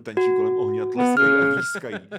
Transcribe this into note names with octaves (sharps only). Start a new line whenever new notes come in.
F#4
B3
C#3 F6